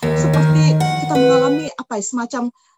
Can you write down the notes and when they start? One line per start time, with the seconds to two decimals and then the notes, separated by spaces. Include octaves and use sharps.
0.02 D#2
0.33 D#3
0.80 F#5
1.15 B4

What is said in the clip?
seperti kita mengalami apa ya semacam